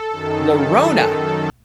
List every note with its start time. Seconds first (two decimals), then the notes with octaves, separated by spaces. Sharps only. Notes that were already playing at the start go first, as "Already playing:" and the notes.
Already playing: A4
0.11 F#2 D#3